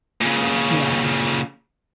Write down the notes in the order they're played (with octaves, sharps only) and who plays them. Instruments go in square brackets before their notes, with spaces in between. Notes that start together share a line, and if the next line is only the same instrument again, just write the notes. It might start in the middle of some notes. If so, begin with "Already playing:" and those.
[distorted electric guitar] A#2 C#3